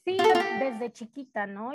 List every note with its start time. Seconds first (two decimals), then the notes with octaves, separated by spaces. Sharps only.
0.19 F4
0.24 A4
0.29 F#4
0.35 F4
0.40 G4